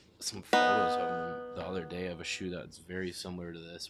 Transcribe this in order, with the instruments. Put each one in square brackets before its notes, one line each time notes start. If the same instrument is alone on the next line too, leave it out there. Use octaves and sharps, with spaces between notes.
[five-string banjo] B3 D#4